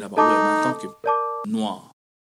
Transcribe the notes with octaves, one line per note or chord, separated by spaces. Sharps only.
D#4 A4 D#5 A5 D6
A#4 D5 A5 D6